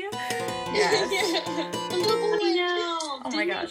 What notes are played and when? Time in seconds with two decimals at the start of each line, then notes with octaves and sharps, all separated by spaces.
0.12 B3 B4
0.30 A#4
0.40 F3
0.48 B4
0.66 F3
0.92 F3
1.20 D4
1.46 F3
1.73 D4 B4
1.90 B4
2.00 F3 G#4
2.08 A#4